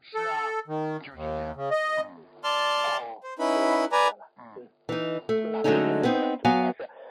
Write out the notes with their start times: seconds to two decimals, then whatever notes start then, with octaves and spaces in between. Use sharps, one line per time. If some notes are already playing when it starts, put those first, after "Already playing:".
0.15 A4
0.68 D#3
1.14 D#2
1.55 C#3
1.71 D#5
2.44 D5 A5 C6 F6
3.23 C5
3.39 C#4 D#4 E4 B4 B5
3.92 B4 D5 G#5 A#5
4.89 E3 D#4
5.29 A3
5.64 D3 F#3 G#3 A3 C#4 D#4
6.04 B3 C4 D#4
6.45 F#3 B3 F5 G#5